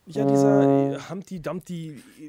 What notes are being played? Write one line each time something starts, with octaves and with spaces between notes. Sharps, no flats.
C#3